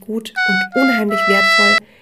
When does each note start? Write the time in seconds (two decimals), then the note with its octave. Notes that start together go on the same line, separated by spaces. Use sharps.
0.37 F#5
0.74 F5
1.11 E5